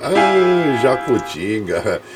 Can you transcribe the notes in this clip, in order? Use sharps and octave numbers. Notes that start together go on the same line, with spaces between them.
E4 G4 F5 G#5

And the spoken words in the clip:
Ah, Jacutinga.